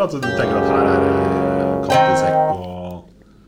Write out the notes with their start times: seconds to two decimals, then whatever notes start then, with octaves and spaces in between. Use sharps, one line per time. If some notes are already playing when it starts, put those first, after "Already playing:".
0.23 C#2 F#2 C#3 G4
1.90 D#3 C4 G5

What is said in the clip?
At du tenker at her er det en katt i sekk og